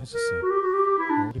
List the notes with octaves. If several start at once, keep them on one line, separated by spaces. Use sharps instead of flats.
A#4
F#4
G4
F#4
G4
G4
E4
D4